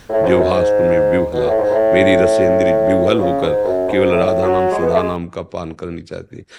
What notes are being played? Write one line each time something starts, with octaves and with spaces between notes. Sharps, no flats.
A2
G#2
F#2
G#2
B2
A2
G#2
A2
B2
C#3
G#2
F#2
G#2
A2
F#3
G#3
B3
A3
G#3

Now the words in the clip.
जिहास तुम्हें विवहला मेरी रसेंद्री विवहल होकर केवल राधा नाम, सुधा नाम का पान करनी चाहती।